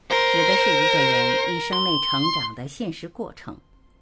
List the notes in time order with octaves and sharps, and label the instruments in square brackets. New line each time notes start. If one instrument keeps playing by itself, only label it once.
[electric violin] A#4 [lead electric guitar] C5
[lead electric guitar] C6